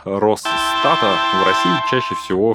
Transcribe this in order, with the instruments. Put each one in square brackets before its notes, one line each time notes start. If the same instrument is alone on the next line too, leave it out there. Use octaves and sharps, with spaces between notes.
[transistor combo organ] E4 G5 A5 [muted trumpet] C6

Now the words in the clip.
Росстата, в России чаще всего